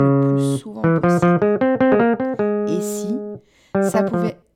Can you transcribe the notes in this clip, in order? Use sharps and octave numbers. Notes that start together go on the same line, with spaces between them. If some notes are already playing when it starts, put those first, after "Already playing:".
Already playing: C#3
E3
F3
F3
G#3
C4
C4
G#3
A#3
C4
G#3
G3
G3
F3